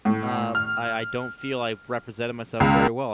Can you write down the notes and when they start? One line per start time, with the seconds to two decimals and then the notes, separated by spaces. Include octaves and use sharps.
0.05 A2
0.55 F6
2.60 C#2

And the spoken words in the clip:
Uh, I, I don't feel I represented myself very well.